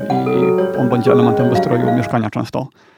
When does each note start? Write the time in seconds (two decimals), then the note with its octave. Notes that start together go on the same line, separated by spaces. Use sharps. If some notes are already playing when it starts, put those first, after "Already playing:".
Already playing: G#3 C#5
0.10 G3 F#5
0.26 A4
0.34 F#3
0.42 A4
0.58 G3 C#5
0.75 C#5
0.83 G3
0.91 C#4
1.07 G#3 G#4
1.23 C#4
1.31 G#3
1.39 C#5
1.47 F#3
1.55 G3 F5
1.72 E4
1.80 G#3
1.88 F5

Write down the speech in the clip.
I on będzie elementem wystroju mieszkania często,